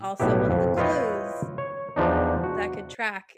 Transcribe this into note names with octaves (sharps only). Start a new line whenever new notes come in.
B1 A2 B3 E4 G4
F2
E4 F4 B4 C#5 D#5 G5
C#5
E2 F3 D4 D#4
F#4